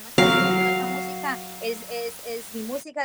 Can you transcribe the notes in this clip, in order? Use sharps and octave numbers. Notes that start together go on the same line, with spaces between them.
F#3 F5